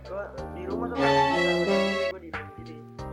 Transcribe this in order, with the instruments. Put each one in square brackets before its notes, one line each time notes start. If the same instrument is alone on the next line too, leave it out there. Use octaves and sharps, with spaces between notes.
[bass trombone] F2
[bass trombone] C#3 [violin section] C#4 A5
[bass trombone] F3 [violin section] E5
[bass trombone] G3 [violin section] C#5 E5